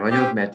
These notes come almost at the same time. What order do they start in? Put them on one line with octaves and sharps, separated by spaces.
C4 G4 C#4